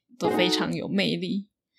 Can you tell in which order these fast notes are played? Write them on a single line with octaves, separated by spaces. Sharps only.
G#4 F#4 C5 D#4 A4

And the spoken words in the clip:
都非常有魅力。